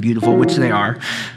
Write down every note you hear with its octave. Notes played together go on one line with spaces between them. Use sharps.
F4
F#3
E3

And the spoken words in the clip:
beautiful, which they are,